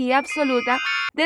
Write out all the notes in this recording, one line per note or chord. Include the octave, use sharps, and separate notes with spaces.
D7
D#6 C7 D#7
D7 F#7
E6 F#6 G6 F7
C#6 D#6 F6 A6 C#7 F7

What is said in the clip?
y absoluta de